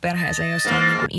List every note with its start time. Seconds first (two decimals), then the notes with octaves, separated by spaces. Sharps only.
0.14 D#5 A5
0.65 G#2 A#3